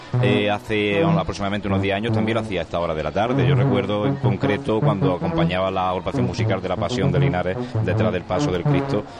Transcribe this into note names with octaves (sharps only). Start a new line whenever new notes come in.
B2
E3
G2
A2
B2
C#3
B2
C#3
B2
C#3
B2
C#3
B2
C#3
D3
C#3
E3
C#3
B2
A2
A2
B2
C#3
C#3
B2
A2
G2
A2
D3
D3
C#3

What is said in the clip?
eh, hace aproximadamente unos 10 años, también lo hacía a esta hora de la tarde. Yo recuerdo en concreto cuando acompañaba la agrupación musical de la Pasión de Linares detrás del paso del Cristo,